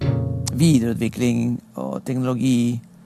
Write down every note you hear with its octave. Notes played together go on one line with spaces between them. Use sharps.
F2 A#2 C#3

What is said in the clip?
videreutvikling og teknologi,